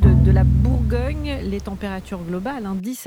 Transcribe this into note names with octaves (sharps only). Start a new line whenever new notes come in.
C#2 F#2 C3 A3